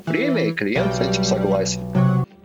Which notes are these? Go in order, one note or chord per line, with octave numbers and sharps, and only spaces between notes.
E3
B1 G3
C3 F#3 C#6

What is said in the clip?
время, и клиент с этим согласен.